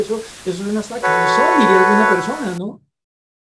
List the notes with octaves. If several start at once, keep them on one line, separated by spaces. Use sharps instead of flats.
F#4 A4 B4 C#5